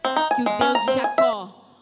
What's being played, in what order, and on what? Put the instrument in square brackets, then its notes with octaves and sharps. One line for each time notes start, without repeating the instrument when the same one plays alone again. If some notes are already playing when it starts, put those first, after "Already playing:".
[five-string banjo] C4
D#4
G#5
G#3
C#4
A#5
C4
G#5
E5